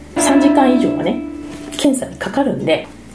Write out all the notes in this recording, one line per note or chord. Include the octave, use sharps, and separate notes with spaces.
D4 E4 F4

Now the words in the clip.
3時間以上はね 検査にかかるんで